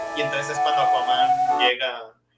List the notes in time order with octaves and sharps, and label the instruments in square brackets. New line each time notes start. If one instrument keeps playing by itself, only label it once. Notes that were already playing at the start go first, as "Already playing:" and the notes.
Already playing: [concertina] E4 A4 D5 G#5 [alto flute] E5
[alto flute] F#5
[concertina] B3 D4 F#4 A4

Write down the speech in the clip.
Y entonces es cuando Aquaman llega